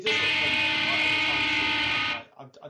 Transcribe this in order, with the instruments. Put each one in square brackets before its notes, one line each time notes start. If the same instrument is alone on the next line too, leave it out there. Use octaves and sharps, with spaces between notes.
[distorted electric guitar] D4 D#4